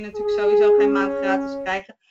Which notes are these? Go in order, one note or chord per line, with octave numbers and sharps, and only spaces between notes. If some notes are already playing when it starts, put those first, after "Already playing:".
G#4
C#4